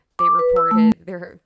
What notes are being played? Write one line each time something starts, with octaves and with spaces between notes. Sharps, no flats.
D6
B4
E6
A3